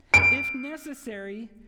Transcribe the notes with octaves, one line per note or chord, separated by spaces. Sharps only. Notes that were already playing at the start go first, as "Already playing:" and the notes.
D7